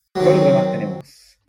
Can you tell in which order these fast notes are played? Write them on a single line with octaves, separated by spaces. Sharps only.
F#3 D#3 C4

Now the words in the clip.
¿Cuál otra más tenemos?